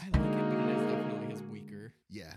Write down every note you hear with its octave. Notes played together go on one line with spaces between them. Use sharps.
D3 G#3 A#3 D#4 F#4 G#4